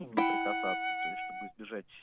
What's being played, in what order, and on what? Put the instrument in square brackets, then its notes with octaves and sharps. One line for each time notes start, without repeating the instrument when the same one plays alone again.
[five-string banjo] E4 G5 [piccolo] F#5